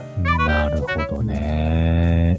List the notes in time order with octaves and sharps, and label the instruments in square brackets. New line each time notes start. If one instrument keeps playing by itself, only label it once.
[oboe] C#5
[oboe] D5 [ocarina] D6
[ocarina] B5
[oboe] B4 [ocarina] C#6
[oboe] G4 [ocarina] D5
[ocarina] B4
[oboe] F#4 [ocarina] C#5
[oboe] E4